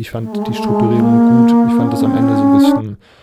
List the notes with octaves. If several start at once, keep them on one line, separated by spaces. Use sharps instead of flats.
A3
G#3
A3
A3
G#3
A#3
C#4
C4
C#4
D4